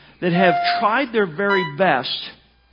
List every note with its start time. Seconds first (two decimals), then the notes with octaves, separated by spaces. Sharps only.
0.35 F5
1.50 B5